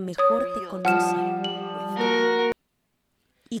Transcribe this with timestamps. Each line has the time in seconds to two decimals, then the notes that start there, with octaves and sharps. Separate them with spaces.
0.18 C#5 D#6
0.85 F3 G3 F#5 F6 E7
1.44 F#7
1.97 A#3 F#4 A#4